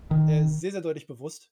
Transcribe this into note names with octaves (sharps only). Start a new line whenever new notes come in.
D#3